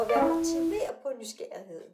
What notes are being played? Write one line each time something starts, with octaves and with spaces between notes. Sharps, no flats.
D5
C#4
E4